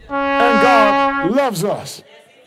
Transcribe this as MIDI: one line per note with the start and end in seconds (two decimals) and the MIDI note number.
0.11 1.27 61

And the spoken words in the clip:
and God loves us.